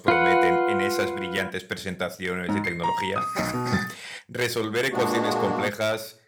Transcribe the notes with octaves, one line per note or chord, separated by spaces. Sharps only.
F4 B4 F#5
G#2
C7
A#5
D#6
B1
B2
A6
A#2 G#3 A#3 B3 D4 F#4